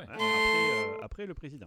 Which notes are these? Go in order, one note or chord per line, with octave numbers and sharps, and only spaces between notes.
A3 C6